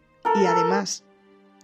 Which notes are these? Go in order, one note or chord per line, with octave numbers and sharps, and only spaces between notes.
A4 A#4